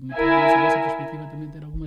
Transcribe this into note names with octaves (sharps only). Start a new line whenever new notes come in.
E4 A#4 E5 G#5